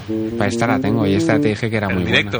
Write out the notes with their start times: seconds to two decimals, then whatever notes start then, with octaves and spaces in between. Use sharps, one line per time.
0.08 A2
0.31 A#2
0.45 B2
0.51 A#2
0.67 C3
0.83 C#3
0.99 D3
1.15 E3
1.31 D3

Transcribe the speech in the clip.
Pues esta la tengo y esta te dije que era ¿En muy directo?